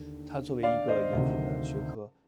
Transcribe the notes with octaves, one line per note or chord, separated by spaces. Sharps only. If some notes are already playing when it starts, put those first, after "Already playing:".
Already playing: D#2 D3
D5 F5
C5 D#5
D2 C3 D#3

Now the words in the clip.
它作为一个严谨的学科，